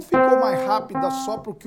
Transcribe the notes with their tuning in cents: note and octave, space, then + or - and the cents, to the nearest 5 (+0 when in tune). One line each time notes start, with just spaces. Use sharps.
C4 -15
C4 +25